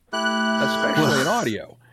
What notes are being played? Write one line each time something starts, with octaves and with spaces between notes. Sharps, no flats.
A3 E4 G4 F#6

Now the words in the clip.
especially Well- in audio.